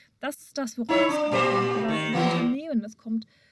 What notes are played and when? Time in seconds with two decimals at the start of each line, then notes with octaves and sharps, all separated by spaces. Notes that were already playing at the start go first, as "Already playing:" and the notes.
0.89 D#4 E4 C#5
1.09 D4
1.32 A#2 G4 C5
1.88 D#3
2.13 E3 A#3 B3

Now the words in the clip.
Das ist das, worauf es ankommt. Oder im Unternehmen, es kommt